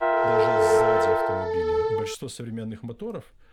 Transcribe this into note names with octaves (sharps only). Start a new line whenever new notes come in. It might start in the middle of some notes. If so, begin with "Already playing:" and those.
Already playing: F4 A#4 E5 G5
A4
A4